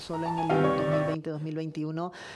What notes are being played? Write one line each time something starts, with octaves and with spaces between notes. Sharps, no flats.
A#5
A5
G#5
C3 D#3 G3 B3 F5 G5
C#5
D5
D5 E5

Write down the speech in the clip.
Solo en el 2020-2021